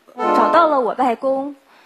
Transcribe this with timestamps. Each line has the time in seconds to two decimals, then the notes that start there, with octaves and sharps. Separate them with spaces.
0.17 B3
0.19 A4
0.22 G#3
0.24 F4
0.27 D4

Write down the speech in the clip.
找到了我外公。